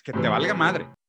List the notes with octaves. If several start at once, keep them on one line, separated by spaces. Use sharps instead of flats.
A2 C3 E3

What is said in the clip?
Que te valga madre.